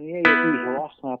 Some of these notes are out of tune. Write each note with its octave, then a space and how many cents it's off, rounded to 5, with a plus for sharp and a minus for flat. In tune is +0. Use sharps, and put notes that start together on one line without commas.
B3 +0 E4 +0 B4 +20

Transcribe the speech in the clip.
nie je ich vlastná